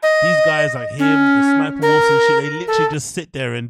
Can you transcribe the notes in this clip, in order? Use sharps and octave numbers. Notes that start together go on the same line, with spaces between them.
D#5
C#4
A#4
A4